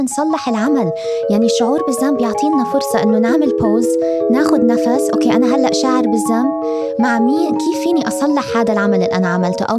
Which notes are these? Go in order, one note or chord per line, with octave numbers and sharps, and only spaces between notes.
G#5
C#6
E5
A#4
E5
A#4
C#5
A#4
F#5
C#6
D#5
G#4
G#5
C#6
C#5
A#4
B4
E4
G#4
E4
B4
E5
G#4
D#4
B4
E5
G#4
D#4
B4
E5
G#4
D#4
G#5
C#6
E5
A#4
C#5
G#5
G#4
D#4
A#5
C#5
F#5
C#5
B5
A#4
E5
A#4
E5
A#5
C#5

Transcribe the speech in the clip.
نصلح العمل. يعني الشعور بالذنب يعطينا فرصة أنه نعمل pause ناخد نفس okay أنا هلأ شاعر بالذنب. مع مين؟ كيف فيني أصلح هذا العمل اللي أنا عملته؟ أو